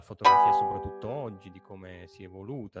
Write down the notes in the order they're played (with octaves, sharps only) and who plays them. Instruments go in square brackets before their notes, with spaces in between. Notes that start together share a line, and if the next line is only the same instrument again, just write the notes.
[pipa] G3 B3 B5 [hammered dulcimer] G4 G#5